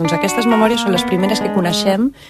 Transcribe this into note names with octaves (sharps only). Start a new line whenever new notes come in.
D4
F#4
A#4
A#3
B3
D4
G#3
G#3